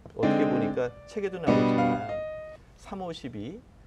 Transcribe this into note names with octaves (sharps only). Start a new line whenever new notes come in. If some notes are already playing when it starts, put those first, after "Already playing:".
D3 G#3 C4 D#4 D5
B2 G3 B3 D4 D#5
F5
D#5